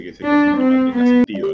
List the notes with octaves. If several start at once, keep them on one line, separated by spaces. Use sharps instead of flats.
D4
C4
B3